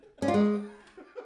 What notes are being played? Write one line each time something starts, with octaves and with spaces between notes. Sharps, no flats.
C#4
F4
G#3